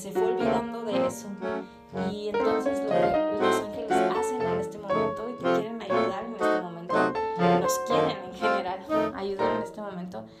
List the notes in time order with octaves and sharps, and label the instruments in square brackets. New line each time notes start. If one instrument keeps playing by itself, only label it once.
[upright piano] F#3 F#4
[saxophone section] D#2 C#3 A3 C4 [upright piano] A#3 A#4
[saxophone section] A#2 F3 C4
F#3 A3 C#4
F#2 C#3 F#3
[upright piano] A#4
[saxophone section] A3 D#4 A4 [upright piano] C4 C5
[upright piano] C#4 C#5
[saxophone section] D#2 C#3 F3 [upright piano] D#5
[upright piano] F5
D#4 D#5
[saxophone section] A2 A3 C4 F#4 C5
[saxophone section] F3 A3 C#4 [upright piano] F#4 F#5
[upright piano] A4 A5
[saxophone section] F2 C3 F3 C4 [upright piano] A4 A5
[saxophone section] F#2 C#3 A3 D#4 [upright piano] C#5 C#6
[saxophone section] C3 F3 C4 F4 A4
[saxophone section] A#2 A3 C4 F4 A4 [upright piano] C#5 C#6
[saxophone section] A3 D#4 F#4 C5 D#5
[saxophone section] C3 F#3 A3 D#4 F#4 [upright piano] C5 C6
[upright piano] A4 A5
[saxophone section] F#2 C#3 F3 [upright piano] A4 A5
[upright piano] C5 C6
[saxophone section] F#2 D#3 A#3 D#4 A4 [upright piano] C5 C6
[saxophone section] A3 C4 F4
F2 D#3 A3 D#4
[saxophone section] A#2 A3 D#4 A4 C5 [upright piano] A#4 A#5